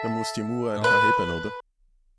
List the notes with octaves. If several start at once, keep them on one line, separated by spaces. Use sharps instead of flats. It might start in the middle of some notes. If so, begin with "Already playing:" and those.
Already playing: A4 E5
B4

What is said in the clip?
Dann musst du die Mauer eigentlich Ja. auch heben, oder?